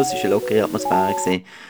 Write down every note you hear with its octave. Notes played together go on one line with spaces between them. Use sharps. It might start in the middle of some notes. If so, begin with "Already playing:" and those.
Already playing: D#4 F#5
F#4 A4 C#5
F#4
B4
D#4
F#4 C#5
G#5
F#4 A5
C#5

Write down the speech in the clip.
Es war eine lockere Atmosphäre. Gewesen.